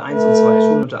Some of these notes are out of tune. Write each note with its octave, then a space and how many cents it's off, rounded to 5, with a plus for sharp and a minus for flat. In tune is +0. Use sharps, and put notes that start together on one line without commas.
A3 +0 B4 -40